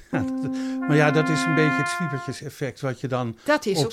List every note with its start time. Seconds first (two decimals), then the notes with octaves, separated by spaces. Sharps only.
0.13 C4
0.83 F4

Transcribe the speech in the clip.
Ja, dat- maar ja, dat is een beetje het zwiebertjes-effect wat je dan dat is op ook